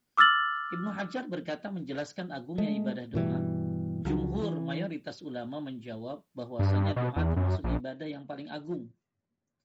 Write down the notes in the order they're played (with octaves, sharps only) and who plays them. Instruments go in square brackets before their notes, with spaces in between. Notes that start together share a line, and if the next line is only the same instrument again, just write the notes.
[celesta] D6 E6 F6 A6 F#7
[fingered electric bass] G#3 A3
G2 B2 E3 G3
C#2 F3 F#3
E3
[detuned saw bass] G2
B2
E2
F#2
A#1